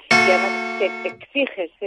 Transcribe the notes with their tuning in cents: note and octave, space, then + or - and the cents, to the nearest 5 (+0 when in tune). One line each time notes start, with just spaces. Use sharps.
A#3 -35 F#4 -35 A4 +0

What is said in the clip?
y además se exige